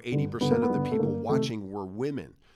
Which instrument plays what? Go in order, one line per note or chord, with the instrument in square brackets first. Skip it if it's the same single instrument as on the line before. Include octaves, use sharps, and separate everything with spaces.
[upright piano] G2 D3
G2 D3 B3
A#3
B3
G2 D3
A3
G2 D3 A#3
C3 D#3 A3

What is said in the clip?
80% of the people watching were women.